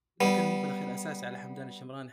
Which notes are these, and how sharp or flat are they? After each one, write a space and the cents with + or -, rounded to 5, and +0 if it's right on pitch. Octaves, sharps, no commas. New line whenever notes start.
G3 -15 B3 +0